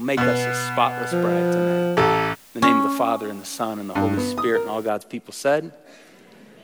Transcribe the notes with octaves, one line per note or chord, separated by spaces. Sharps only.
B2 B3
F3
A1 G4 A4
C#4
G2
B3
D#6
A#4